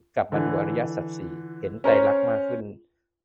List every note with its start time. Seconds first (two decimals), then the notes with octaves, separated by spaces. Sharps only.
0.32 D3 E3
1.84 C#4 A#4 C5 C#5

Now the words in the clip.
กลับมาดูอริยสัจสี่เห็นไตรลักษณ์มากขึ้น